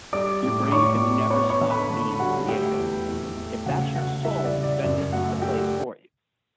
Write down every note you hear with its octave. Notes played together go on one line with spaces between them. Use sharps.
G3 D5 D6
A2
D6
A2 C#5 C#6
A2
B3 C#5 C#6
C#5 C#6
D3
B4 B5
D3
G3 F#4 F#5
A3 G4 G5
E2
E2
A3
C#3 F#4 F#5
C#3 F#4 F#5
G3 E4 E5
D5
C#3
D5
F#2 D5
A3 F#4 F#5
A3 G4 G5